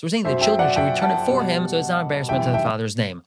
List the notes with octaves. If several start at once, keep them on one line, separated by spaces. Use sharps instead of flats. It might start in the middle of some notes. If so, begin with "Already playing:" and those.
F#2 F#3 C5 E5
E5 G5
D5 F#5
E5 G5
F#5 A5
B2 G3
F#2 E3 G3 E5 G5
E5 G5